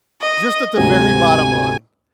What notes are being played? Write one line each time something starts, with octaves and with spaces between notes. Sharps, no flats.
D#5
D2 G#2 C3 G#5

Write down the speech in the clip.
just at the very bottom line,